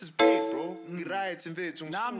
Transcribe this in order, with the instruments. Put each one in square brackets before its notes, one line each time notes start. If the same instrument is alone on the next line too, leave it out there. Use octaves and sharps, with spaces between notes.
[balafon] E4 A4 C#5 F5 A5